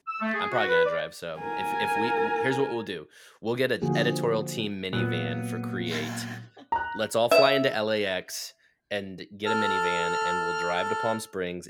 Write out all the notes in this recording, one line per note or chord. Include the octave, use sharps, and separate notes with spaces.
E6
A3
G#4
F#4
B4
D5
A#4 G#5
D3 F3 A#3 F#4 G#4
A#2 F#3 A#3 B3 F#6
A#5 F#6
E5
A4 F6